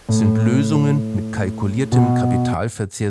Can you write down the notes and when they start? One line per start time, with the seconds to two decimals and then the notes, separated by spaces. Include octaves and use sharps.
0.09 A2
1.92 B2